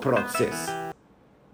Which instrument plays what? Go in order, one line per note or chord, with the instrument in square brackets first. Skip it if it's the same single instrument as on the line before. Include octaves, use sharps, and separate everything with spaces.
[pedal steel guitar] B3 C5
B3 E5
E3
E3 G4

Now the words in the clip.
proces.